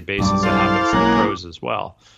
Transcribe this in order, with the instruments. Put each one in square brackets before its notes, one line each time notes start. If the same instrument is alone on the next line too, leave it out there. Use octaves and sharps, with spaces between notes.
[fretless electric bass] B1 G2 G3 [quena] D6
[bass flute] E4 [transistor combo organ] A4 C5 F5 [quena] D6
[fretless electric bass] B1 C#4 [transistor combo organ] G#3 A#3 F#5